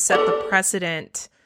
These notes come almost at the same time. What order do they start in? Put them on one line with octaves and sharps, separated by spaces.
B4 D5 A4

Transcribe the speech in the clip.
set the precedent